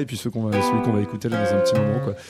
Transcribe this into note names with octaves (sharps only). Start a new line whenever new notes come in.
B3 E4 G4
F3 C#4
C#3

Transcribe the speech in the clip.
et puis ceux qu'on va, celui qu'on va écouter là dans un petit moment, quoi.